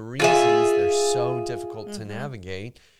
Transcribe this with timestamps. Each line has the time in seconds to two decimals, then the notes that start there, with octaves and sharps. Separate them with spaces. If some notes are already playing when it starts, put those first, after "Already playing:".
0.20 F4 G#4 E5